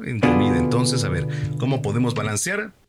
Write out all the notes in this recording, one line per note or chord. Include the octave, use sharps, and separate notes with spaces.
B2 D3 B3 D4 F4 G#4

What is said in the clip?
En comida. Entonces, a ver, ¿cómo podemos balancear?